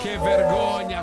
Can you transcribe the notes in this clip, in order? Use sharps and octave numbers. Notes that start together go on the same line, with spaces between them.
A#4 C#5 D5 A5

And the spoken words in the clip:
Che vergogna!